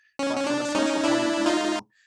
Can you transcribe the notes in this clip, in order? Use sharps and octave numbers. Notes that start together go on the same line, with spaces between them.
C#4
C#4
D4
C#4 D#4
D4 E4
D#4 F4